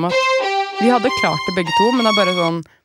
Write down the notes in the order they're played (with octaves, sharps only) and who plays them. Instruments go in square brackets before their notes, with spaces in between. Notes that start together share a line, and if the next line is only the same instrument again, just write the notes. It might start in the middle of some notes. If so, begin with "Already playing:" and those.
[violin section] C5
G4
G4
C6
A#5
C#6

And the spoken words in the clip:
om at vi hadde klart det begge to, men det er bare sånn